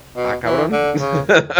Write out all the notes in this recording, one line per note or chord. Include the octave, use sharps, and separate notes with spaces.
B2
E3
D3
C#3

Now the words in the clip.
Ah, cabrón.